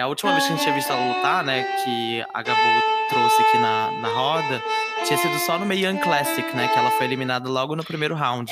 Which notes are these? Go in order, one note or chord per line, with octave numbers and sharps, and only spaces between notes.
C#4
D4
F#4
G4
A4
A4
A#4
A4
A4
F4
D4
E4
A4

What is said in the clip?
A última vez que a gente tinha visto ela lutar, né? Que a Gabu trouxe aqui na, na roda, tinha sido só no Young Classic, né? Que ela foi eliminada logo no primeiro round.